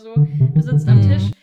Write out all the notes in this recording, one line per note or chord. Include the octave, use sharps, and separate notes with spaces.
D3
C3
D#3
D3
B2
G#2
G2